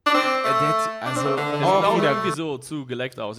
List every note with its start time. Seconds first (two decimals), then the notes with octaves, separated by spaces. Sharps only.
0.07 D4
0.14 C4
0.44 A3
1.06 D4
1.16 C4
1.26 A3
1.37 D3
1.52 D3
1.67 E3
1.83 G3
1.98 A3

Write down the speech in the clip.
äh, der, also, er auch, sieht auch wieder irgendwie so zu geleckt aus.